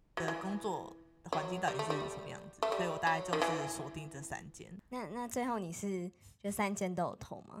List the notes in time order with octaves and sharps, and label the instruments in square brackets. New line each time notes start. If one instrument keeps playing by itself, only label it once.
[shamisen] F#3
E3
F#3
G3
A3
G3
A3
G3
F#3
D#3
E3